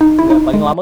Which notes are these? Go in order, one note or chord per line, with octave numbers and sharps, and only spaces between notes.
D#4
E4
D#4
G#3